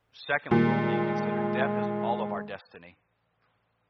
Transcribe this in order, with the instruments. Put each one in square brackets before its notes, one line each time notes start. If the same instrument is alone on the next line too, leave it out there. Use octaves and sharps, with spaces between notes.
[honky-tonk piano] A#2 [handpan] D#3 G3 A#3 [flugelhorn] G#3